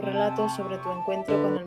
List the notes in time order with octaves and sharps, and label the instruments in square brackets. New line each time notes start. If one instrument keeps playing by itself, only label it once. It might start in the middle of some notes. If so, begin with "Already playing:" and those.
Already playing: [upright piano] C3
[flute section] A5
C#6
C#6
A5
E5
[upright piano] D3 [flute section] B4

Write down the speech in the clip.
relato sobre tu encuentro con el